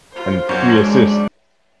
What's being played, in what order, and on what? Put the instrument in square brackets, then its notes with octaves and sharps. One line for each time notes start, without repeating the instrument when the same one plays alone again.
[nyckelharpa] F4 C5
[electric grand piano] F#2 G6 [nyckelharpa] D4 [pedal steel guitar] F#4 C5 C#5
[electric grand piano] G#3 [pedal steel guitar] D5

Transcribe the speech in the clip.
and three assists.